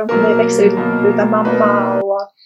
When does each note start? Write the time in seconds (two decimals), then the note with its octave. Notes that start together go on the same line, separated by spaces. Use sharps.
0.09 B2 F#3 A#3 A#4
0.77 B2 F#3 A#3
1.45 B2 A#3 D#4 B4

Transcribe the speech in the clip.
de kommer växa Mm. upp utan mamma och